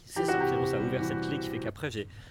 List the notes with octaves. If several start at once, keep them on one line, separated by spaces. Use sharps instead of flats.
E3 G4
F#4
C3 G4
C3
G3
E3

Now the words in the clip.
C'est ça. Finalement, ça a ouvert cette clé qui fait qu'après j'ai